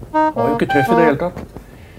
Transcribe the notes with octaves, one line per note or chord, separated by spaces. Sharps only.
D#4
A#3
G5
A#3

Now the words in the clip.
Han var jo ikke tøff i det hele tatt.